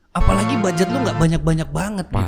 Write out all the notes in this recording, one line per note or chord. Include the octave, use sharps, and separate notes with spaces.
A2 C#5
F3
F3
A2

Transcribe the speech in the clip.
Apalagi budget lu nggak banyak-banyak banget Pas.